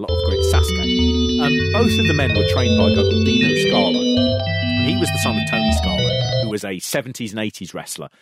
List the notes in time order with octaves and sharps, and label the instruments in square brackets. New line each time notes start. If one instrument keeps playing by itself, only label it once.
[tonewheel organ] E2 A4 C5
E2
G4 B4
E2
D#2 F#4 A4
F#3
B3
D#2
B3
B3
D#3
F#2
A3
F#2
D#3
F#2
D#5
F#2 A4 C5
F#2
B4 D#5
A3
F#2 A4 C5
F#2 G4 B4
A3 F#4 A4
B3 F#4 A4
D#3
G4 B4
G3
B4
B3 A4 C5
B3
B4 D#5
B3
G2 C5 E5
G2
E5 G5
E3
B3
G2
G2
D#3
A3
D#3
A3 E5 G5
D#2
D#5 F#5
F#3
B2 B4 D#5
B2 C5 E5
D#5 F#5
B2 C5 E5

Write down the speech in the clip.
lot of great Sasuke. Um, both of the men were trained by a guy called Dino Scarlo. And he was the son of Tony Scarlo, who was a 70s and 80s wrestler